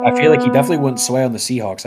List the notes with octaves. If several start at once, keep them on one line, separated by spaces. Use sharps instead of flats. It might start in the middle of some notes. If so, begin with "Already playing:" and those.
Already playing: B3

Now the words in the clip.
I feel like he definitely wouldn't sway on the Seahawks.